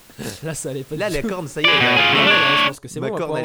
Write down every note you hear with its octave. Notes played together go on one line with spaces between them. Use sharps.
G#4 D5
B2
F4 G#4
C#3 A3
D4 C#5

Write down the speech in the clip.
là, ça allait pas Là, du la tout. corne, ça y est. la- moi, ah ouais, ma- là, je pense que c'est bon, on va corne, elle